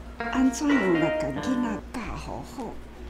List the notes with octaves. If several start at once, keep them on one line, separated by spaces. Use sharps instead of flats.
A#3
C4 C#4 E4 F#4 A#4 B4
D#4 A#4 D#5 F5
G2 D3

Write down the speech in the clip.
安怎样那个囡仔教好好，